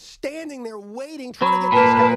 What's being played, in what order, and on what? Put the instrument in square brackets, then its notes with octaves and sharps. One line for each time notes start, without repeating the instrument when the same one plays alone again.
[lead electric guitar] F#3 [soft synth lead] B5
[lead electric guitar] A#2 A#3 [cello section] B4 [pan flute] A5